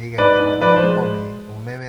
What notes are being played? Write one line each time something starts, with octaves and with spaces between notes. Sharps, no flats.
G#2 B4 D5
G#2
F3 B4 D5
C5
G#3